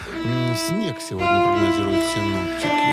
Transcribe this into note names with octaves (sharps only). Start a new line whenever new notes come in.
E4
F4
E4
E4
D4